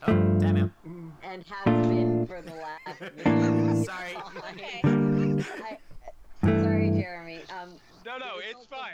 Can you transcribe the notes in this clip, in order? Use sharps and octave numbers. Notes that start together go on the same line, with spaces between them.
G2 F3 A3
A#2 A3 D4 F4
A2 E3 A#3 D4
D3 G3 A#3
G2 E3 A3